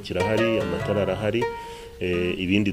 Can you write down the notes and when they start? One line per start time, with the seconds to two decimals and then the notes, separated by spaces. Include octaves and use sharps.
0.20 D#2 A#4
0.37 F#3 C#5 D#5
0.60 D3 G3
0.78 G2 C#3 E3
1.42 A#4
2.13 G#3